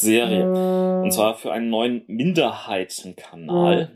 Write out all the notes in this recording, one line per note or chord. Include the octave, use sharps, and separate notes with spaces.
F#3
F3